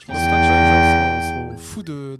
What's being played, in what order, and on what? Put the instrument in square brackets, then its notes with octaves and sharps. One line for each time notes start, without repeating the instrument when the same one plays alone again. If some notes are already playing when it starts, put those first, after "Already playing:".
[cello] E2 G5